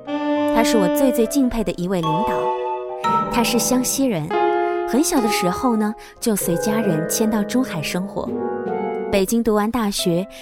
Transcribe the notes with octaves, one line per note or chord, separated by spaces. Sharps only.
D4
F#4 B4 D#5 A5 C#6
D2 D3 E3 G3 A#4 E6
F4 G#4
G#4
D3 G#4 B4 C5
G#3 E4 D5 D#5
A#3 B3 F#4 G#4 A#4
G3 G#4 A4 F5 F#5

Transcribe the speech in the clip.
他是我最最敬佩的一位领导。他是湘西人，很小的时候呢，就随家人迁到珠海生活。北京读完大学，